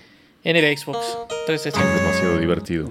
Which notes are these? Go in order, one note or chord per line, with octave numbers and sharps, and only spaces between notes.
A#5
A#3
A#4 D#5
F#2 G#3 D#4 C#5